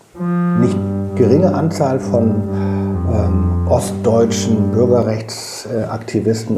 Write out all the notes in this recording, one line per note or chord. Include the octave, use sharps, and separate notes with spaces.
F3
G2
G2
G2
G2
F2
G2